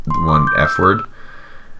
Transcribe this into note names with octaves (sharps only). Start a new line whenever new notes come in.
C6
D6
G6
E6
E6